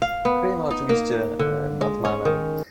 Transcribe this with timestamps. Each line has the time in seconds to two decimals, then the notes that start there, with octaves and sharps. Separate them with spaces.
0.02 F5
0.25 B3
0.71 D#4
0.89 A#3
1.39 D3
1.81 G#3
2.05 C#4
2.25 D#3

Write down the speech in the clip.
Kryjemy oczywiście e, Batmanem